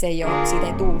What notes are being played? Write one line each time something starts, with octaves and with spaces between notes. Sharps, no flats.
D3 D4 F4 G#4 A#4
F#2 A2 C3